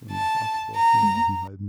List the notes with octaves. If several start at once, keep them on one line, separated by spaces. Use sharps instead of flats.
A5
A#5